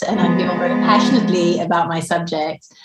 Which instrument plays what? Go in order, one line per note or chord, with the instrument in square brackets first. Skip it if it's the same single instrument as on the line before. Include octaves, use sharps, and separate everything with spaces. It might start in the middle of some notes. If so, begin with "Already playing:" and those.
[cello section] F3 G#3 B3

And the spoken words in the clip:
And I feel mm-hmm. very passionately about my subject.